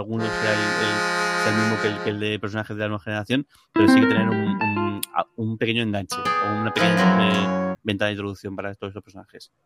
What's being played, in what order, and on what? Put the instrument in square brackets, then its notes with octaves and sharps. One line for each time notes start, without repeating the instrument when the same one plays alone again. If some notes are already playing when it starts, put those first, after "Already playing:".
[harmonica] F3 G#3
[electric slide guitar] E4
C4
A#4
G3
G4
G3
A5
F4
[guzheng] B3
G#4 D5 G5
F3 E4 A#4 B4
F#2 F#3 C4 A#4
C#4 C#5